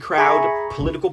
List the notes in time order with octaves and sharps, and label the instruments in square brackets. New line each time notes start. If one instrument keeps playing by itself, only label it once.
[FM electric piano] G#4 E5 G#5 A#5 B5 C#6